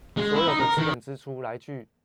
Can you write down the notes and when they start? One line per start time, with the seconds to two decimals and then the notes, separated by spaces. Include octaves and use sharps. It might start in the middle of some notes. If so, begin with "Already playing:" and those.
0.17 G#3
0.36 E4
0.48 D#4
0.60 A#4
0.78 D#3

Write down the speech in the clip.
所有的资本支出来去